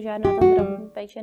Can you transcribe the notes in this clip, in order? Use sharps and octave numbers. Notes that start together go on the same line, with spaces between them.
G4
F#4
G3